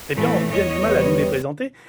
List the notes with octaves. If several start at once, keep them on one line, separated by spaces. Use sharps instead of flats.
A2 E3 A3
E2 C#5 D#5
G3 B4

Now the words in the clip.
eh bien, ont bien du mal à nous les présenter.